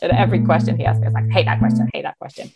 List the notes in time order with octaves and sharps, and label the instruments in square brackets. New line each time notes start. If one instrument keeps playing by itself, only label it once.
[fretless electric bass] A#2 B3
A#3
A3
G#3 A#3
A2
B2 A3 B3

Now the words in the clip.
And every question he asked me, I was like, hate that question, hate that question.